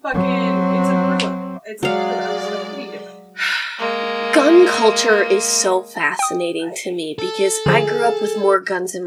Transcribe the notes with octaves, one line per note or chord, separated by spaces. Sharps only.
F#3 C4
F#3 G#3 D5 F5
G#3 A#3
G5 D#6
A4
D3 F3 G#4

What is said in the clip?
Fucking, it's a brew. It's a brew house. Like, what are you doing? Gun culture is so fascinating to me because I grew up with more guns in